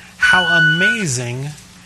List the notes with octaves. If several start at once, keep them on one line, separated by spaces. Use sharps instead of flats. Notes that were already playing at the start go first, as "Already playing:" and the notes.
F#6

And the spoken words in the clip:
how amazing